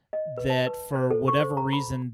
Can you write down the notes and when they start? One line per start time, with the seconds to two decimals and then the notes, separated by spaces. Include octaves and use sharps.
0.13 D#5
0.37 B4
0.50 A5
0.67 B4
0.95 C5
1.11 A4
1.28 C#6
1.40 C5
1.57 A#5
1.73 B5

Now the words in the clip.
that for whatever reason